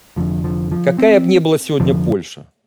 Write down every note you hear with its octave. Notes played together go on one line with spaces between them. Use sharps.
F1 F2 D3 F3
F3
F3
C4
F1 F2 D3 F3